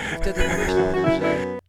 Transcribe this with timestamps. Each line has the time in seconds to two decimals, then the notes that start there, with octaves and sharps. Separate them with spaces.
0.11 E3
0.39 F#2 B4
0.57 G#4
0.67 F#2
0.75 F#4
0.94 F#2 F#4
1.04 E4
1.21 B3 E4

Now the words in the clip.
i wtedy pomyślałem, że